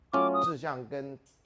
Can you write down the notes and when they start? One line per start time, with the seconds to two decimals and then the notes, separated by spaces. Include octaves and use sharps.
0.13 F#3 A3 C#4 F4 D6
0.34 D#6